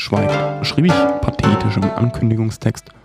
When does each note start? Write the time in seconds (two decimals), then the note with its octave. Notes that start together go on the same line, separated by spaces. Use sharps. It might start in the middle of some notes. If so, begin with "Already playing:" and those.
0.16 D3 G4
0.29 G3 A4 C5 F5
0.89 B3 C#4 D4
1.43 F#3 C4 F#4 A4
1.82 A3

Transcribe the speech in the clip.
schweigt, schrieb ich pathetisch im Ankündigungstext